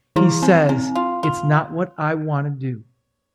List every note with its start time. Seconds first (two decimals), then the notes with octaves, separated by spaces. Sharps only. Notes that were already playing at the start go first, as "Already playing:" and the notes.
0.16 E3 A#3 E4
0.42 C3 C4
0.69 A#3 C4
0.95 F4
1.23 F4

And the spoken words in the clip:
he says, It's not what I want to do,